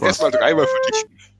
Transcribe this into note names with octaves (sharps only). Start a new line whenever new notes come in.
D#5
D#5
D5
C5
A4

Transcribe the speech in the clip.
Erstmal dreimal für dich.